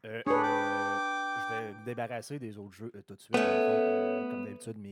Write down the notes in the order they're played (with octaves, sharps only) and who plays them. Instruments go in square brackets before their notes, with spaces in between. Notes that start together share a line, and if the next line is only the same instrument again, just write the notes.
[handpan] D4 B4 [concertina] G#4 C#5
[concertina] G5 D6
[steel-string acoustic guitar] A3 C#4 [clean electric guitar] B3